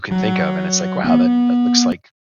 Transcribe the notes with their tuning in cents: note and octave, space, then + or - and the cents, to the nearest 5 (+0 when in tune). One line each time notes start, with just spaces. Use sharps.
F#3 +10
B3 -25